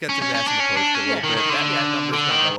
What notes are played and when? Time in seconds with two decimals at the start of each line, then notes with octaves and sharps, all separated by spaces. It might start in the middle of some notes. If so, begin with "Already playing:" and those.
0.09 C#4
0.22 C#4
0.35 C#4
0.47 D4
0.60 C#4
0.77 D4
0.95 C#4
1.23 D#3
1.37 D#3
1.49 D3
2.13 D3
2.30 D#3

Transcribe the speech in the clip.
gets his ass in the post a Yeah, little bit, that yeah. that number is going to go